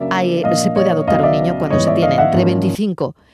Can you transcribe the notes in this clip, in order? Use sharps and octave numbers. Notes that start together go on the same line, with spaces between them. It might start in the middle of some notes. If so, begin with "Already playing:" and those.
Already playing: C#3 F#3 A#3 D4 D5 E5
A#2 F3 A#3 D4 D#5 F5
C#5 D#5
C#2 C#3 F#3 B3 D#5 F5
D5 E5
G#2 E3 G3 B3 C#5 D#5
D5 E5
D#5 F5
E5 F#5
G#2 F3 A#3 C#4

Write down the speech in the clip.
se puede adoptar un niño cuando se tiene entre 25